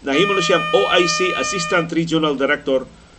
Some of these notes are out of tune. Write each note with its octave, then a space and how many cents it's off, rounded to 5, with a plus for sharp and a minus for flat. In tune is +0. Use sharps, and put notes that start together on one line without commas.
D#5 -40